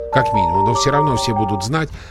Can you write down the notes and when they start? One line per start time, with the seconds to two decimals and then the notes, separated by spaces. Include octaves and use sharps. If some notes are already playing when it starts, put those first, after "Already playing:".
Already playing: A#4 D5
0.13 D5 A5
0.33 D5 A#5
0.54 G4 A#5
0.74 C#5 D6
0.95 C#5 A#5
1.16 C#5 G5
1.36 C#5 G5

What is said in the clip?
Как минимум. Но все равно все будут знать.